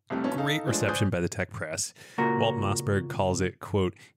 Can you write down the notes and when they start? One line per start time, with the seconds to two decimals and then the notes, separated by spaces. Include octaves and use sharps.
0.10 C2 F2 G3 A3
0.24 G#1 B2 C#4 A5
0.38 D#4 A4 F5
0.67 F3 G#3 A3 D4
0.88 C5 D5 G#5 D#6 F#6 G6
2.18 C#2 A#2 F#4 A#4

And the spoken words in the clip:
Great reception by the tech press. Walt Mossberg calls it, quote,